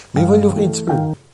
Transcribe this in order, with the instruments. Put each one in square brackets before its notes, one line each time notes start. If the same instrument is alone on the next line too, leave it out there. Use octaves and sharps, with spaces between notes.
[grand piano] G2 F5 G5
E3 A3
D#3 F5 G5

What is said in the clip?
Mais il va l'ouvrir un petit peu.